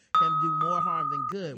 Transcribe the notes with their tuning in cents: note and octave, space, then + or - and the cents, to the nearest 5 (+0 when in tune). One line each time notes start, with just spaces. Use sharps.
D#6 +35
D#6 -25